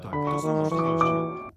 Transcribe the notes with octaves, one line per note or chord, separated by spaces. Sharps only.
D3 B5
C#6
D#3
E3 C#6
D6
C#6
D6